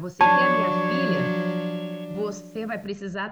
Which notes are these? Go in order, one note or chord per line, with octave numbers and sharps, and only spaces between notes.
F3 F#3 D4 C#5 A5